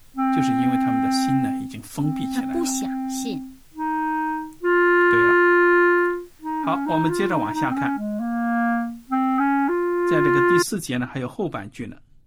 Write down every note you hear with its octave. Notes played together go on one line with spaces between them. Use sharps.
C4
C4
D#4
F4
D#4
C#4
D#4
F4
D#4
D#4
C4
C#4
G#3
A#3
C4
C#4
F4